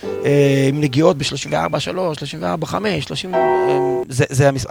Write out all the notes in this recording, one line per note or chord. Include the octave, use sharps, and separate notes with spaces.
G3 D#4 A4 B4
D7
F#4 B4 E5 G5 A#5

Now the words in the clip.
אה, עם נגיעות ב-34, 3, 34, 5, 30, אה, זה, זה המשחק.